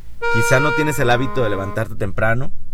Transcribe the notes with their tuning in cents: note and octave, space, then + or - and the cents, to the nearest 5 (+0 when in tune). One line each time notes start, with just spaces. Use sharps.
A#4 +15
G#3 -5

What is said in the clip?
Quizá no tienes el hábito de levantarte temprano,